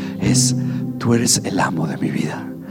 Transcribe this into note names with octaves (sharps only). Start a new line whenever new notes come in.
C3 B3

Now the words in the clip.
Es, tú eres el amo de mi vida.